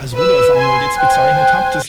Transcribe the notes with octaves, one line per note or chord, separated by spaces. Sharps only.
B4 E6
G#5 C6
C5 G5 G#5 F#6 G6